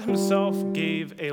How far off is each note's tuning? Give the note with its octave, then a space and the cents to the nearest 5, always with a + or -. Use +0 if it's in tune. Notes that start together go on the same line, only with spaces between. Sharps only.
G3 +0 F4 +0